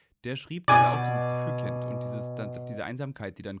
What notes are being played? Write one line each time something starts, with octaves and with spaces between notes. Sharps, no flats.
B2 D5 G#5 D6